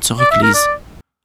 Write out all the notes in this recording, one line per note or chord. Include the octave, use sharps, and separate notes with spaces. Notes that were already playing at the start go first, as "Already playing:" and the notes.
D5
E5
A#4
D5